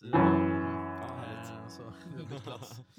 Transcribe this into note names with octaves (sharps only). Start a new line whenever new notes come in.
F#2 E3